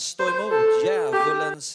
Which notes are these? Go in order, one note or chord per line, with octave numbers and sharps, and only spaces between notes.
C5
A4
G4